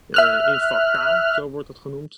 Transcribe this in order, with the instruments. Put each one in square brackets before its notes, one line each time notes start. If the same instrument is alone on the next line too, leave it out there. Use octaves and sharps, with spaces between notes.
[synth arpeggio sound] E5 F6 F#6